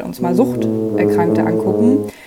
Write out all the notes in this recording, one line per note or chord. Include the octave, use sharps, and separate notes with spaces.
B2
A2
G#2
A2
G#2